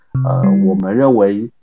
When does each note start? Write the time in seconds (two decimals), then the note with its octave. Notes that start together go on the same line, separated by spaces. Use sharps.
0.15 C3
0.43 G3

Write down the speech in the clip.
呃我们认为。